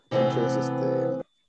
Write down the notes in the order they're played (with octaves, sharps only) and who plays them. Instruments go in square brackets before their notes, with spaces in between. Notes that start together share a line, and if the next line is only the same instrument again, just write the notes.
[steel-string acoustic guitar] C3 E3 G3 A3 B3 C4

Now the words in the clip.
pinches, este,